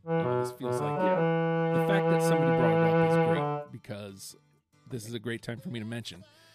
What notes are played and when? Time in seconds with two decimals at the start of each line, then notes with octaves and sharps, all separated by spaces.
0.06 E3
0.23 B2
0.61 B2
0.79 D3
0.97 F#3
1.16 E3
3.35 D3